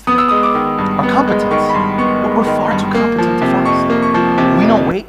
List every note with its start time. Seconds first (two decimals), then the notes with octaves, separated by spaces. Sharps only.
0.07 B3 D#6
0.18 E6
0.28 G#3 D#6
0.43 D6
0.55 D#3
0.79 G2
1.03 B3
1.28 G#3
1.51 D#3 C#6
1.69 B5
1.74 G2 C6
1.98 B3 C#6
2.22 G#3
2.47 D#3
2.71 G2
2.94 A#3
3.18 F3
3.42 C3
3.65 F2 C#6
3.90 A#3
4.02 C#6
4.14 F3
4.38 C3
4.61 F2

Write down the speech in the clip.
today. Our competence. We're far too competent to fast. We know way,